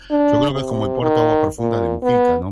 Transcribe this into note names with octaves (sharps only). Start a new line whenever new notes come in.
D4
C3
D#3
A#2
B3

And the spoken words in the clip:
Yo creo que es como el puerto aguas profundas de Mujica, ¿no?